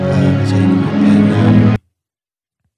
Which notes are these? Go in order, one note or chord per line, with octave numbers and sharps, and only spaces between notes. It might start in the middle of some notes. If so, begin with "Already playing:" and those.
Already playing: F#2 C#3 F#3 C#4
G#2 F#3 C#4
E2 D3 G#3
A2 E3 G#3 B3